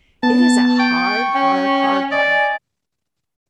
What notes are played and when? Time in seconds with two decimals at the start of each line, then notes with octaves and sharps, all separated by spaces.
0.23 B3 A5
0.79 G5 C#6
1.35 C#4 G5
2.11 D5 D#5 G#5